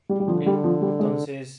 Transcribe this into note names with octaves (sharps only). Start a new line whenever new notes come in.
G3
G3
D3 F3
G3
F3
G3
G#3